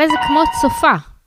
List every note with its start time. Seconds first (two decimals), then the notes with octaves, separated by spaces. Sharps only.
0.10 B5
0.16 F#5
0.21 A#5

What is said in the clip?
לזה כמו צופה.